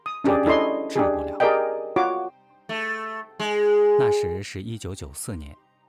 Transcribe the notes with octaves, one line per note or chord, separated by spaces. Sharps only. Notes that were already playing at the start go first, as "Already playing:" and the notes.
D#6
C#4 D4 G4 G#4 D5
D4 E4 A4 C#5 D#5 C6
D4 G4 G#4
G4 G#4 A#4 D5 D#5 G5
F4 F#4 C#5 D6
A3
G#3